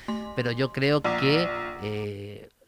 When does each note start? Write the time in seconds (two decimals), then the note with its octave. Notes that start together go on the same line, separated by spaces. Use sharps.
0.08 A3 C6
1.04 A#1 F#5 A#5 D6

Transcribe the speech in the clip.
Pero yo creo que eh,